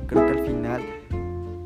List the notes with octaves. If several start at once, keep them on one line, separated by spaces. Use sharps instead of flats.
E4 G#4 E5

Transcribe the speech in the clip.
Creo que al final